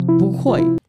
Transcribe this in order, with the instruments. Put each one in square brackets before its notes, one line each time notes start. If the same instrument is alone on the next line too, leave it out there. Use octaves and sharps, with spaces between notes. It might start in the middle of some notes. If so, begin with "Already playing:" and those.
Already playing: [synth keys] C3 F3
E4
F4
E4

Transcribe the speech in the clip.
不会。